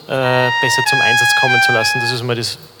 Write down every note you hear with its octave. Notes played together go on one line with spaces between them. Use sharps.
A#5
G#5
G5
G#5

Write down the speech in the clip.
äh, besser zum Einsatz kommen zu lassen. Das ist, mal das,